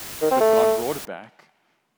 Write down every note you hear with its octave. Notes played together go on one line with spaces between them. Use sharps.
D#3
C4
A3